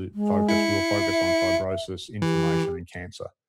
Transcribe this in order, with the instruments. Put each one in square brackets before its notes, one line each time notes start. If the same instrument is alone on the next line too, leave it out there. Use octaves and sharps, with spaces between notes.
[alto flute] G#3
[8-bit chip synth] E4 C#7
[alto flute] E5
[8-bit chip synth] E3 [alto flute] G4